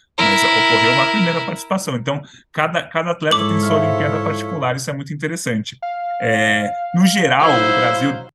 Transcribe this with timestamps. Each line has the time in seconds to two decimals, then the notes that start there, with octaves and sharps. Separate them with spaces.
0.18 E4 A#4
3.31 G#2 E4 A4 C#5 D6 F#7
3.62 F3 E5 F5
5.82 F5
7.43 F#3 D#4 E4 C5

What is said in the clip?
mas ocorreu uma primeira participação. Então, cada, cada atleta tem sua Olimpíada particular, isso é muito interessante. É, no geral, o Brasil